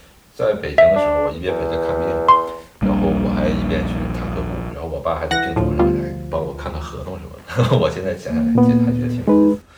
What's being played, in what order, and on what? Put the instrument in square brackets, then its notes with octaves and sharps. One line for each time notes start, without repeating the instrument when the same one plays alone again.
[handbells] E5
[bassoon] D4
E2
[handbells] C6
[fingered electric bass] A#1 G3 A#3 D4
[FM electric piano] E3 [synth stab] F#5 A#6
[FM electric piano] D2 F3 [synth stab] A2
[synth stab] B2 G3 F4
[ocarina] A#3
[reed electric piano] A#2 B3
[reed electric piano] G#3 B4 [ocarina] D#4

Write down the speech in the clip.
在北京的时候，我一边陪他看病，然后我还一边去谈客户，然后我爸还在病床上来帮我看看合同什么的。我现在想想，觉得还觉得挺有意思。